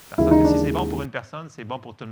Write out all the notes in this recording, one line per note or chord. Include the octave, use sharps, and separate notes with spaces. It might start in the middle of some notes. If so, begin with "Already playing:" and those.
D#2 C#3 E3 G#3 E4
D#4
D4